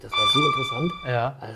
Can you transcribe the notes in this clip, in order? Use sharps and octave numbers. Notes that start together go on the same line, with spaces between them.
D6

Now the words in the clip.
Das war so interessant. Ja.